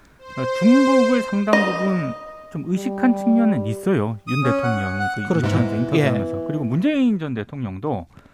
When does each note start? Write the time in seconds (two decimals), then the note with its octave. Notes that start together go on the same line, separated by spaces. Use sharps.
0.18 C5
1.53 D#5
2.76 G3
4.27 D#6
4.43 C#4
4.63 F#5
5.00 F#5
5.43 G#2 E3 G#3 B3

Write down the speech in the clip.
어, 중국을 상당 부분 좀 의식한 측면은 있어요. 윤 대통령이 그 그렇죠. 뉴욕타임스 인터뷰하면서 예. 그리고 문재인 전 대통령도